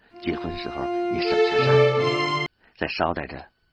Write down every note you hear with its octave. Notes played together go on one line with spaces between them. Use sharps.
F4
A4
C3 D5
D3 F4 F5 C6